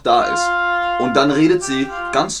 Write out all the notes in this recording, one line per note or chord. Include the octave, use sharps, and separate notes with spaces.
F4
G4
F4